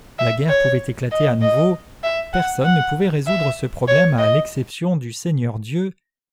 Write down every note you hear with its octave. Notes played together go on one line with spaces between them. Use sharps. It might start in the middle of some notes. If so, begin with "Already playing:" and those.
E5
C#5
D#5
D#5
E5
F#5
F#5
E5
C#5
D#5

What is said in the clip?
la guerre pouvait éclater à nouveau. Personne ne pouvait résoudre ce problème à l'exception du Seigneur Dieu.